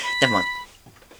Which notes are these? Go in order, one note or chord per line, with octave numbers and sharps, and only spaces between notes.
B5